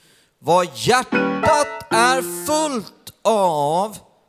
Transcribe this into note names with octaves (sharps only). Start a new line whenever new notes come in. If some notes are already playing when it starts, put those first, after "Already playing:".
D#2 G3 C#4 B4 F#6 D#7
A4 E5 A5 A#5
F3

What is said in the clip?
Vad hjärtat är fullt av,